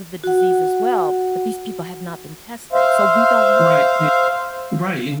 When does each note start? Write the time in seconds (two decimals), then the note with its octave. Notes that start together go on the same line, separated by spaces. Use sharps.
0.24 F#4 F#5
2.73 C5 E5 F5